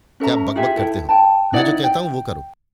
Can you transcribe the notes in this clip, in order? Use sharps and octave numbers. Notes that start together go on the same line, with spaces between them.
C#4 A4 E5 A#5
F4 G4 G#4 E5
E4 A4 G5
G5 A5
D#4 E4 D5 F#5
G5